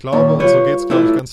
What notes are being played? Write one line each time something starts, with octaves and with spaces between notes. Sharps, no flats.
D#2 A#2 C#5
G3 F4 B4 C#5
A3 E4 B4